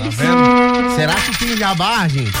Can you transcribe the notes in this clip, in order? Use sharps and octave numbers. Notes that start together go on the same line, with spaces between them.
B3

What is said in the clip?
Tá vendo? Será que tem jabá, gente?